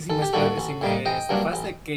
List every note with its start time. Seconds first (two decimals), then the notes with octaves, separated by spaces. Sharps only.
0.10 A1 A4
0.22 G4
0.33 A2 G3 A#3 D#4 F#4 A4
0.58 A1
0.81 A2 G3 A#3 D#4
1.05 A1 D#5 G5
1.29 G2 F#3 A#3 D4
1.53 A1